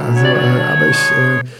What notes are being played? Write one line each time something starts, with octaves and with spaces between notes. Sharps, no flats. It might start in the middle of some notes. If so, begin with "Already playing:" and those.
Already playing: D2
F#3 C#5
D5
C#5
G2
G#3